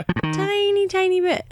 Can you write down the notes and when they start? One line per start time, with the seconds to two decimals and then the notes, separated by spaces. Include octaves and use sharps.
0.09 F3
0.16 G2
0.23 D#3